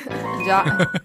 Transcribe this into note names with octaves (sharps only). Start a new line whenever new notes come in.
A1 G3 G#5
A#5 C6 C#6
D#7
C#3 F3 A3
F#6